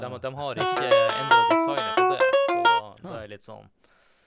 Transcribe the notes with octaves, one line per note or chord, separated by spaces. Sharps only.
F#4
B2
C#5
A3
A#4
E4
A3
F#4
C5
C#5
F4
A#4